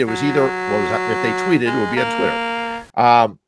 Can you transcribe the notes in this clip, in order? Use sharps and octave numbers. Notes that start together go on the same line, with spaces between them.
F#3
G#3
A#3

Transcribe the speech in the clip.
It was either well, was, if they tweeted, it would be on Twitter. Um,